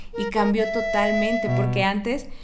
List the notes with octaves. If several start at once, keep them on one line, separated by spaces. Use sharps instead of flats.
A#4
A#4
E5
B2